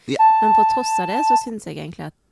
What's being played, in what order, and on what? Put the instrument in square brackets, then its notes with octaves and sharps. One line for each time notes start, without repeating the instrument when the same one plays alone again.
[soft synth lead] A5